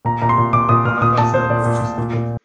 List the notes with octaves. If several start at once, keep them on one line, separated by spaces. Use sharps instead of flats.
A#2 A#5
A#2 A#5
C6
A#2
A#2 D6
A#2 D#6
A#2 F6
A#2 D#6
A#2 A5
A#2 C5
A#2 D5
A#2
A#2
A#2
A#2